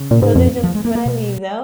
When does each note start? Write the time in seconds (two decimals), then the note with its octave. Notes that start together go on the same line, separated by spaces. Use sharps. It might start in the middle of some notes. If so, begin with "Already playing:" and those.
Already playing: C#3
0.11 A#2
0.22 G#2
0.35 F2
0.63 F3
0.75 G#3
0.85 A#3
0.95 A#3
1.06 B2